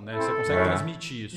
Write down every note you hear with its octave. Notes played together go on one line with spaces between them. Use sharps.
C4 E4 A4
A3 C#4 E4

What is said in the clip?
né? Você consegue É. transmitir isso.